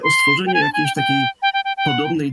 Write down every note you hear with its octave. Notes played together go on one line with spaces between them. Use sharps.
C6
G5
G#5
A5
G#5
G5
G5
G5
G5
G5
G5
F#5
G5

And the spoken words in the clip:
o stworzenie jakiejś takiej podobnej